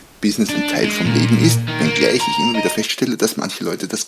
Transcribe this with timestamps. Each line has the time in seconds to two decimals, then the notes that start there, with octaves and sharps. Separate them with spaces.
0.49 D4
0.84 G#3
1.06 A#2
1.68 D#3
1.85 A#3
2.20 A#5
2.55 D#5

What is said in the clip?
Business ein Teil vom Leben ist, wenngleich ich immer wieder feststelle, dass manche Leute das